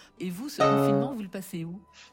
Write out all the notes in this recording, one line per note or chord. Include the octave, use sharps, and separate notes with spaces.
C#3 A4 D#5 F#5